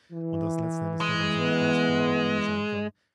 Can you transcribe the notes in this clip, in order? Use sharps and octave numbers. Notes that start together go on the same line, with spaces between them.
E3
G#3
B3